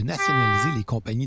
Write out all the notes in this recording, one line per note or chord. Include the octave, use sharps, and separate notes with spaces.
G4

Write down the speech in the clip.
nationaliser les compagnies